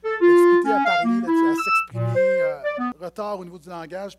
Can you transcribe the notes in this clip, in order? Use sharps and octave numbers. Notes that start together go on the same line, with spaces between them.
A4
F4
C#4
F5
A#3
E4
E6
A#2
C5
D5
B3